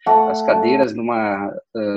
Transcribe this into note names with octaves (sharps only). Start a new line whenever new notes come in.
A3 F#5
A3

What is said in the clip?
As cadeiras numa